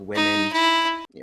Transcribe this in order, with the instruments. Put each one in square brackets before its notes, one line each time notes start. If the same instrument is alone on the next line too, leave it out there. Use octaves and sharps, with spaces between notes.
[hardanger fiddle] D#4
E4